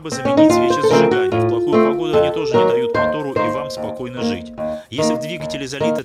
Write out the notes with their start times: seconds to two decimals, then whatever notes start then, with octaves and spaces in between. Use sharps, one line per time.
0.12 C4
0.25 C#4
0.37 D#4
0.50 D#2 F4
0.70 C5
0.83 A4
0.90 C#3 F3 A3 C4 A#4
1.11 F#4
1.32 A2 F4
1.72 A3 C4
2.13 F2 A4
2.53 D#3 F#3 A#3 A#4
2.94 D#2 C5
3.36 D#3 A#3 C5
3.77 D#2
4.17 D#3 A#3
4.58 D#2
4.98 D#3 A#3
5.40 D#2
5.80 D#3 A#3 A#4